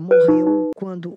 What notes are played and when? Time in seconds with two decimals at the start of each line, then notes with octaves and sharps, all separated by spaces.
0.11 B4
0.28 D#4
0.47 D#4